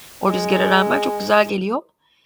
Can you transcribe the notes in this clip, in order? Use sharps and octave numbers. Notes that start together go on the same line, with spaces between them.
G#3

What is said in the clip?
o rüzgara rağmen çok güzel geliyor.